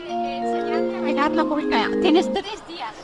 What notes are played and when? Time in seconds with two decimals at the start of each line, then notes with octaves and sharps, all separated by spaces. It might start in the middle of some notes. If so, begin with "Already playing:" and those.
Already playing: F4
0.09 A#3 F5
0.26 F5
0.31 A#3
0.42 A#4
0.53 F4
0.59 G#4
0.74 A#3 C5
0.96 A#3
1.07 C5
1.17 D#4
1.40 C4
1.61 C4 G#4
1.83 G#3 A#4
2.04 A#3 C5